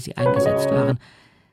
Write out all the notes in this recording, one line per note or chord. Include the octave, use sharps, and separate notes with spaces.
C#5
C#2 B4
C#5
C#3 G#3 D#5
C#2
C#3 G#3